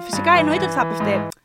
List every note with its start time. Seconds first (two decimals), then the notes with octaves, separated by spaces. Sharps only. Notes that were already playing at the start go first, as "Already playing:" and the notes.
Already playing: F4
0.13 G2
0.35 E3
0.56 E3
0.78 E3
1.00 G#2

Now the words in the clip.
Φυσικά εννοείται ότι θα έπεφτε.